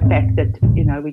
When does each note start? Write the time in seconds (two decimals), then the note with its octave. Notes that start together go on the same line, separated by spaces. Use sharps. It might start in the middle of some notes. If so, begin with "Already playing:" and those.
0.01 E1 G#2 C4
0.62 A1 D2 G2 A#2